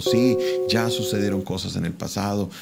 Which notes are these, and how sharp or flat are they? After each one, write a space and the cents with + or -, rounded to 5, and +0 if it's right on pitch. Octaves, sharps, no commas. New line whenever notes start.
F#4 +0 C5 +0